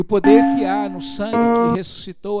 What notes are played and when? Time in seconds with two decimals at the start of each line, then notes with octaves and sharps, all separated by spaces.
0.24 C#4 F5
1.33 A#3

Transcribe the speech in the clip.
o poder que há no sangue que ressuscitou